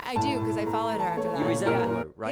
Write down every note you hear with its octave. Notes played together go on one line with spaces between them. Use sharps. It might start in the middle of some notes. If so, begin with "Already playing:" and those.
A2 A5
A2
A3 A#5
E3
A5
A3 C#5
A#2 C#5
A#2 A#4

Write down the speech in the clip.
I do because I followed her after that. You resemble Yeah. her, right?